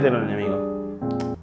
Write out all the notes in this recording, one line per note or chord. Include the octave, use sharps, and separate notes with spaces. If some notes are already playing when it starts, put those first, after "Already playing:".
Already playing: D3 G3 C4 F4 G#4
G3 D4 G#4
A#2 G#3 C4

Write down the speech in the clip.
tener un enemigo.